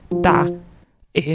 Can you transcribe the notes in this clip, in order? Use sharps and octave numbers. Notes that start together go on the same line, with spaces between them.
F3
F3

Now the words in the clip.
der øh,